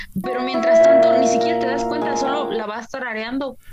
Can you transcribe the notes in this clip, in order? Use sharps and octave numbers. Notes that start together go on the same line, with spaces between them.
F#4
E4
A#2
A#4
F5
G#3
G5